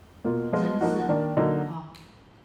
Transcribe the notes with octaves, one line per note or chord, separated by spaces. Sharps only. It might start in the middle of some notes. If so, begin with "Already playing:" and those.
B2 A#3 F4
F3 G#3 B3 F4
F3 A#3 D#4 F#4
D#3 A#3 D4
D3 F#3 A#3 D#4